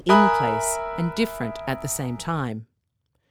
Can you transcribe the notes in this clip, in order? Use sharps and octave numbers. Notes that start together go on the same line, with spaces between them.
A#4 E5 G#5 B5 D#6 F#6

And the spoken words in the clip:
in place and different at the same time.